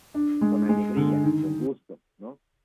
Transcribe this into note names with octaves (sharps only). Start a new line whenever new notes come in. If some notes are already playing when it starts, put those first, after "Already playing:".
D4
G#3
G#3
D3
D#3